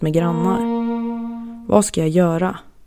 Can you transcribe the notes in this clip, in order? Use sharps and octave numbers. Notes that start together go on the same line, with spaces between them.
A#3 A#4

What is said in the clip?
med grannar? Vad ska jag göra?